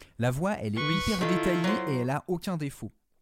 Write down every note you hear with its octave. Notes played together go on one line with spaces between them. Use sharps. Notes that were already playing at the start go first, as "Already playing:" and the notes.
B4 C#6
D#3 E4 F4 A4
F#3 C5